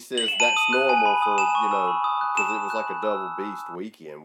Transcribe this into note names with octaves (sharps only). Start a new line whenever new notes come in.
F#7
E7
A5 D#7
D#6
F#6
G#5
B5
D#6
G#5 E7
C#6
E6
B5
D#6
F#6
A5 E7
D#6
F#6
B5
E6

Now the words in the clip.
says that's normal for you know because it was like a double beast weekend